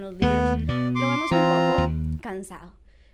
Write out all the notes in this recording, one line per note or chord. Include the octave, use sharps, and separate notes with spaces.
D#2 A3 B3
B2 B3 D5
C6 D6
E3 C4 F4 A#5
D#2